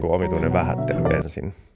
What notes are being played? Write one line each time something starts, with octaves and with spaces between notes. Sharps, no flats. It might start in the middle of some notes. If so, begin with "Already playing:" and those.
F#3 A#5
B2
F#5
B2
D3 E5
E2
D5